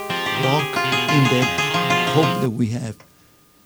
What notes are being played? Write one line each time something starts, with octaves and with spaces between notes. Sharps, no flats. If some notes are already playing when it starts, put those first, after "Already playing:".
Already playing: G#3 G4
F3 C4
G4
D#3
G4
G#4
F4
C3
B2 G#4
B2 F4
D3 G#4
B2
F2 G#4
D3 G#4
D#3 F3
C3
B2 F4
C3 F3
F3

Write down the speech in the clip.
walk in that hope that we have.